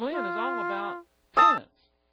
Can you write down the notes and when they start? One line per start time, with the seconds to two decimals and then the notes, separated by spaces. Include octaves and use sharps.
0.11 F4
1.37 A5 D#6 E6